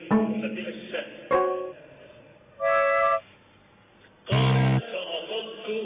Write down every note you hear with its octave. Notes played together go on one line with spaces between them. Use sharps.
G#3 A3
F#4 C5 C#5
C#5 E5 D6
C2